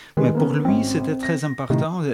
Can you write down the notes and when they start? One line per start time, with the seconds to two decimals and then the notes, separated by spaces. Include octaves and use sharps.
0.17 D#3 G3 G#3 B4
0.35 A#3 B3 C#4
0.65 G#1 C4 C#4
1.23 A#6
1.70 A2 C3 D#3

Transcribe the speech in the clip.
Mais pour lui, c'était très important.